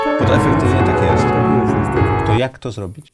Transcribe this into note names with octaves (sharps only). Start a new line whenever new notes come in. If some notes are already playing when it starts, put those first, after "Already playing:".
Already playing: A4 C#5
G#1 G#2 E3
F#1 F#2 E3
F#4
E2 B2 F#3 G#4
G#4 B4
A1 A2 F#3 F#4 A4
G#4
F#4
A1 A2 F#3
C#2 C#3 E3
F#4
G#1 F#2 E3 G#4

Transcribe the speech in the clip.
bo to efektywnie tak jest. Ale tak jest, niestety. To jak to zrobić?